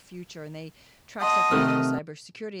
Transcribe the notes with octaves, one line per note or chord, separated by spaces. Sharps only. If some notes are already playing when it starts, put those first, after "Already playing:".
D#5 F#5 A5 C6
C3 D#3 A3 C4 F6